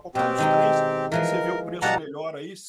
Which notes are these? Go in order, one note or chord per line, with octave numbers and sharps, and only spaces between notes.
B2 C4 C#4 G4
D#3 G#3 D#4
E3 F3 G#3 A#4
B2 G3 A#3 F#5 A5 A#5